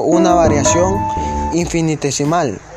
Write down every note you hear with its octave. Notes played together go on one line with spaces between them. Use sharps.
C#4 E4
F#2 A3
E2 G#2 D#5 B5
A5
D2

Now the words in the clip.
una variación infinitesimal